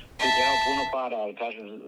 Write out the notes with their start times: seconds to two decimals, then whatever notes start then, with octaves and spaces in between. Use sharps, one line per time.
0.19 E5 A5